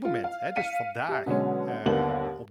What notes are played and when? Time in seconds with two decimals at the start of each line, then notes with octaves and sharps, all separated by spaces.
0.05 F4
0.24 F5
0.56 F5 B6 C#7 D#7
1.09 G4 E5
1.26 B2 D3 F#3 G#3 C#4
1.86 D#2 D3 A#3 B3 F#7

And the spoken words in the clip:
moment, hè, dus vandaag uh, op